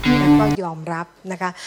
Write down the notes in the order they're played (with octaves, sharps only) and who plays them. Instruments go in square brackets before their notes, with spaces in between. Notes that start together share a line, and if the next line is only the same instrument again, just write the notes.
[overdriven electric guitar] D3 [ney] B3
[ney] D4